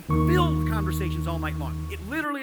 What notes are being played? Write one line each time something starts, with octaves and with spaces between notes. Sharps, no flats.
D#2 D#3 C#6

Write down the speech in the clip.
filled with conversations all night long. It literally